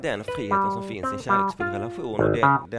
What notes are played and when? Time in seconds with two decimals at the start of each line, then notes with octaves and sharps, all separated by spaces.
0.28 B4
0.51 G3
1.03 C4
1.29 G3
1.60 F4
2.19 G#1
2.43 C#3